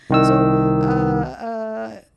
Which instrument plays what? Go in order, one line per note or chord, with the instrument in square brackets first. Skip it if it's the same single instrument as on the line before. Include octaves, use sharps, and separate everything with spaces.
[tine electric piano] C2 D#3 E6